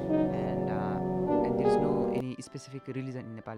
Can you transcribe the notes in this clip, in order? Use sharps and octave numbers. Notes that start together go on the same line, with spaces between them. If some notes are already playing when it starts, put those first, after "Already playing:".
Already playing: E2 C#3 F#3
D#4
B2 G3 A#3 D4
G#4